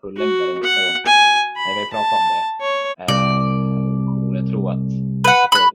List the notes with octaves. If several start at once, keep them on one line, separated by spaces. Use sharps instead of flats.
F#4
F#5
G#5
B5
A5
C#5
C2 D5
B4 F#5
B5 F#6